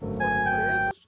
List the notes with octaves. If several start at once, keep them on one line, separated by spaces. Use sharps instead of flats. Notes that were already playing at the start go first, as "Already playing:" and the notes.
Already playing: G#1 F#2 D3 F#3 A3
G#5
G5